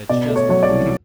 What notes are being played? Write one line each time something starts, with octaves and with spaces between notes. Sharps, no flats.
B2 D5
A3
C#5
F#3 C#5
D5
C2